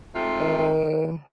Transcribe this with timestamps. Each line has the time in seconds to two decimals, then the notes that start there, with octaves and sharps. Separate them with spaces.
0.15 G#2 C3 A3 F4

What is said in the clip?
Uh,